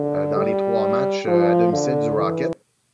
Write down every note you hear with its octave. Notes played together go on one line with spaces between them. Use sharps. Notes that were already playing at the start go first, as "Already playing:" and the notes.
Already playing: D3
G3
F3
D3
E3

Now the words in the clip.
dans les trois matchs à domicile du Rocket.